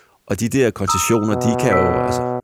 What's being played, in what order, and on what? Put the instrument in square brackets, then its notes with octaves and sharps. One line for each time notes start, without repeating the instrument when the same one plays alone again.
[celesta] A#5 D#6 E6
[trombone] B2
[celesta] C#5 E6 B6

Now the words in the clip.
og de der koncessioner, de kan jo, altså,